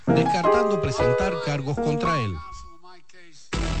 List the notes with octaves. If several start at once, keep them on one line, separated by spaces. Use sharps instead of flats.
C3 E3 A#3
G#5
G4 G#4 D#5 C6
G#4 B4 D#5
A#3
C#6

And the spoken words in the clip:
descartando presentar cargos contra él.